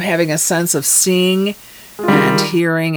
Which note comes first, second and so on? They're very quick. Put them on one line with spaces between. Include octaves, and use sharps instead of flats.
G#3 F4 G3 D#3